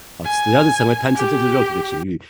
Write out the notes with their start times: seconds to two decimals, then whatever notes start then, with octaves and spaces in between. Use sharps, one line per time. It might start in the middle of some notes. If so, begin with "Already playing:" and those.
0.25 G#5
1.15 G4